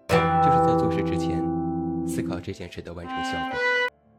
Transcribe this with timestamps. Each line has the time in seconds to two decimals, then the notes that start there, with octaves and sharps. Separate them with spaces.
0.09 F2 E3 G4
3.05 C4
3.53 B4